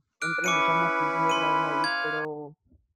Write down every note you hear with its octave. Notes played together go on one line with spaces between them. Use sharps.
D6 F6 F#6 D7
C#4 E4 B4 D6 C#7 D#7
C6 D#7
F5 G#6